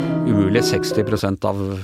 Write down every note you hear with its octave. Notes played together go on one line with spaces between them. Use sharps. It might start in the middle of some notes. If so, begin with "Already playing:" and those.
Already playing: C#3 E3 C#4
D#4
D#4
F#4
C5